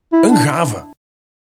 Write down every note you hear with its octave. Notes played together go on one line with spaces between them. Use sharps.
E4
D4